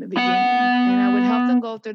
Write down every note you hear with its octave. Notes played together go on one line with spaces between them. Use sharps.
B3 F#5